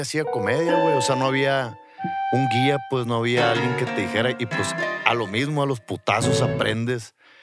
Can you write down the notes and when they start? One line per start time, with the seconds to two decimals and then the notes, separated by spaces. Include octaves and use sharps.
0.24 A#4 B4 F#5
0.69 D#4 C#5 A5
2.00 G5
3.37 A#3 B3 C#4 F#4 A4 C#5
3.55 C#3 A#4
3.87 A#3 C5
4.51 E3 G3 C4
4.78 F4 D5 D#5
6.21 C2 G#2 B2 D#3 A4 C#5